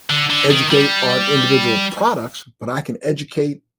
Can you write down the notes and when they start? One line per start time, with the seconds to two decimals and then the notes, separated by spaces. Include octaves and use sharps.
0.10 D3
0.30 D3
0.51 D#3
0.70 G3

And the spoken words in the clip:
educate on individual products, but I can educate